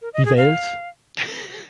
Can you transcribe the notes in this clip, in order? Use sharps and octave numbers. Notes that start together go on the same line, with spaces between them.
A#4
D#5
G#4
F5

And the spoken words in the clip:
die Welt.